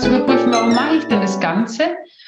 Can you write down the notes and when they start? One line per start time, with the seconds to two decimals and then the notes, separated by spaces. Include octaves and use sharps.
0.02 G1 G#3 C4 E4 B4
0.15 D4
0.27 A#2 C#4 G4 A4
0.53 E6 C7
0.71 E4 A6 A#6
1.10 G3 B3 C#4